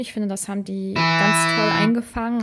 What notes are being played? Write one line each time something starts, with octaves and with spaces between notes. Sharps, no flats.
E3 E4